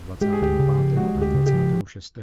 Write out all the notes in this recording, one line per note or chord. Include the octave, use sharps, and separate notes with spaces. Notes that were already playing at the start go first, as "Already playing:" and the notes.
G#3 G4
G#4
D2 G4
C#3
F3
G#3 F#4
D2
G4
C#3
G4
F3